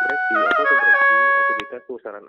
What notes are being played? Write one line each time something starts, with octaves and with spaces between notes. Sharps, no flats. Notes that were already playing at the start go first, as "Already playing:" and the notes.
Already playing: F#5
D#5
F5
D#5
C#5
G#5
C#5